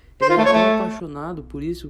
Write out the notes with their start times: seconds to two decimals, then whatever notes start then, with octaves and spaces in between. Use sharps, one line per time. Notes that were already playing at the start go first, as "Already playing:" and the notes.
0.22 C5
0.29 F4
0.37 A3
0.45 C#5
0.53 A3